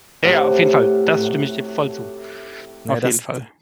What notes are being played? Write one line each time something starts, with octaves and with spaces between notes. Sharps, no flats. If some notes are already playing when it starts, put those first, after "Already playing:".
A2 C3 F#4 G4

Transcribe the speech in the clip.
Ja. ja, auf jeden Fall. Das ja. stimme ich dir voll zu. Ja, auf das, jeden Fall.